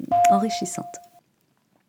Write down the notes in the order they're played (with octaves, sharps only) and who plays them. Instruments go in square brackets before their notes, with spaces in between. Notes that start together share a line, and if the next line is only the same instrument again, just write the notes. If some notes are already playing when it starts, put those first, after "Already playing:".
[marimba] F5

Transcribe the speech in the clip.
enrichissante.